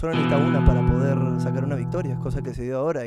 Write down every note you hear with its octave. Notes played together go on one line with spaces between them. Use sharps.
B2 E3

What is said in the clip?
solo necesita una para poder sacar una victoria, es cosa que se dio ahora.